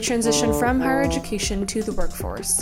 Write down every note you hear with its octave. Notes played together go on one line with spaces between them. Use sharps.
D3
E3